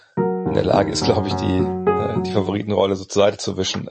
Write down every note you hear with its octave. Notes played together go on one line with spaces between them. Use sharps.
F#3 A#4
D#2
D#2
F#2
F#2
F#3
F#2 G#4
F#3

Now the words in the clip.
in der Lage ist, glaube ich, die, äh, die Favoritenrolle so zur Seite zu wischen.